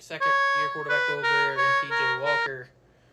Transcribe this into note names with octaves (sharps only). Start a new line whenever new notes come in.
C#5
B4
A#4
C#5
A#4
A#4